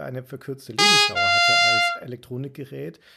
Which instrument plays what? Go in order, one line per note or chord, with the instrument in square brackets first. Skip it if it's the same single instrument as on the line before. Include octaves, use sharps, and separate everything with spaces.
[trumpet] G#4
F5